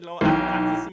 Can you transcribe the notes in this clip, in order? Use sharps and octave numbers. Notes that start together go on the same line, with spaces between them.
B1 E3 D#4 G5